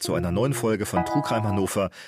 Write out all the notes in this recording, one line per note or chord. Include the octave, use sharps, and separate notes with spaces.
B2 F4
E4 D#5 F#5 G#5 B5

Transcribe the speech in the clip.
zu einer neuen Folge von Trugreim Hannover,